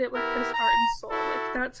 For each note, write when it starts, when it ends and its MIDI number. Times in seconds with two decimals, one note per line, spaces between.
0.15 0.50 59
0.15 0.50 64
0.15 0.50 67
0.15 0.50 70
0.54 0.90 82
1.11 1.55 64
1.11 1.55 66
1.11 1.55 69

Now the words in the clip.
it with his heart and soul. Like that's